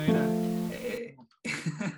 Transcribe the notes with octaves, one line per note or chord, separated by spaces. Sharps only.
F3 A3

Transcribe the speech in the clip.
era. Eh,